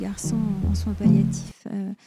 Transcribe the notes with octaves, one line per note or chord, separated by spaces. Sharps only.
D#3 F#3
E2
C#3 F3 A3